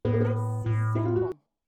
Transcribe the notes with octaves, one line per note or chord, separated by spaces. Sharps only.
A2 B3
A#3
B3
A2
E4
F4
F#4